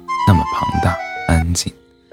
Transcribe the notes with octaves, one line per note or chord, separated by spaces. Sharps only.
C6
B5
A5
C6
B5
G5
E5
F#5